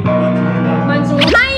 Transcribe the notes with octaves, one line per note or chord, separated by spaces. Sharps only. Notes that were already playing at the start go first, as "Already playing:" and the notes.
B2 E4 A#4 D#5
D#3
E3
D#3
E3 A#4 C#5 G#5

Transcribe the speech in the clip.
满足了吗？满足。嗨，